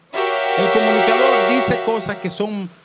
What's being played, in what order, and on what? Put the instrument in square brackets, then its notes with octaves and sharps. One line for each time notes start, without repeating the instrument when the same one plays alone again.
[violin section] F#4 G4 A#4 C#5 E5 F5